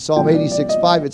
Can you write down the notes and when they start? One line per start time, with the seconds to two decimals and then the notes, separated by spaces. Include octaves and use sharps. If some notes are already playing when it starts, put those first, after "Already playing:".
0.16 C2 A#2 F3 G5
0.34 D5
0.52 D5
0.69 D#5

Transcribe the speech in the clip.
Psalm 86 5, it